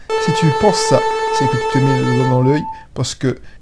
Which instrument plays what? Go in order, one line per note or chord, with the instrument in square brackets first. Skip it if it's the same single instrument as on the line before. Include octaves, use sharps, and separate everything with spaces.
[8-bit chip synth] A4 [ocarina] A5